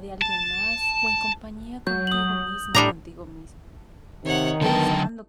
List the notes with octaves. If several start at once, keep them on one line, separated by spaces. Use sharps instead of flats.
A5
F#3 G6
D#6 F#7
A2 G3 D4 A#5
C3 D#3 D#4 C#5 F#5
D3 F#3 B3 G5 A5